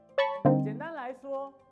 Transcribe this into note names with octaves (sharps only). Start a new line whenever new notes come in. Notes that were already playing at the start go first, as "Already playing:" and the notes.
C#5 A5 B5 C#6
D3 G3 A#3 C4 D#4